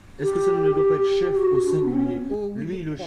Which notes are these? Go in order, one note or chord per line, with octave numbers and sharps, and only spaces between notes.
G4
G4
G4
F#4
D4
B3
C#4